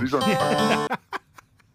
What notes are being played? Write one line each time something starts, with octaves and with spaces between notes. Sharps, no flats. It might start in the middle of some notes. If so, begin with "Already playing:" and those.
C4
D3
A3